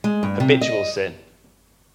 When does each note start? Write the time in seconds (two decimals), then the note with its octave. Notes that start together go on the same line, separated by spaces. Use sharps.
0.04 G#3
0.23 G2
0.40 C3
0.61 D#5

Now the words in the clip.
habitual sin.